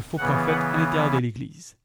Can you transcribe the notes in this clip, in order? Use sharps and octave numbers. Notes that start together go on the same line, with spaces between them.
C#3 E3 B3 F#5
F#5
G#5